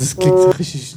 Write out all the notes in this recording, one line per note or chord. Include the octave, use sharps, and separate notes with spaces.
F#3